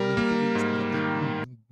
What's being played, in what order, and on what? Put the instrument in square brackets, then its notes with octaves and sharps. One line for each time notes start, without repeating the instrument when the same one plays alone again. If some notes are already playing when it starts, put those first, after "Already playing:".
Already playing: [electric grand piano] G3 A#4
A#3
G#2
D#3